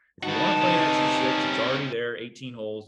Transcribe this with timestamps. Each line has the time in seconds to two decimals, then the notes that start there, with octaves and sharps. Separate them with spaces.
0.23 D#3 D#4 F#4 B4 A5
0.61 C3 C#4